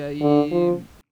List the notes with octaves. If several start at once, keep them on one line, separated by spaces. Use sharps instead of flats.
D3
F3